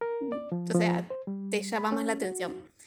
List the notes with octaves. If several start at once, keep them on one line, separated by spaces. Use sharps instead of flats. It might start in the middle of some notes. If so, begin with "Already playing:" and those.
A#4
D5
F3
F3
C5
G3
B5
C#4
F#4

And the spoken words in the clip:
o sea, te llama más la atención.